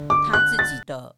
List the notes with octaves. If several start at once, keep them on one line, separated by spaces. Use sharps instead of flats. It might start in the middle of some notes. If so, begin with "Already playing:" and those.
Already playing: D3
D6
F#6
A6